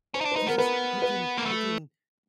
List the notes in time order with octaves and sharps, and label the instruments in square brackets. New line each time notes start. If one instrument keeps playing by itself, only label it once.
[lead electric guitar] C#4 [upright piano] C5
[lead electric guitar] D#4
D4
[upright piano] C5
[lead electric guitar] D#4 [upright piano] B4
[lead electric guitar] B3 [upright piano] A#4
[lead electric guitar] B3 [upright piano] B4
[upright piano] B4
[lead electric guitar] A#3
A3